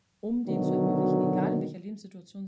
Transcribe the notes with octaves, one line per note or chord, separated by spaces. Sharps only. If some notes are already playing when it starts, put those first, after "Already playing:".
B2 D3 D#3 F#3